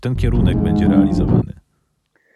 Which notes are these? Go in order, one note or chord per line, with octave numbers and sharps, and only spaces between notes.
F#1
F1 A#1 F2
G#2
G3 D4
F#1 F3
D1 D2 A#2 F#3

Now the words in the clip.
ten kierunek będzie realizowany?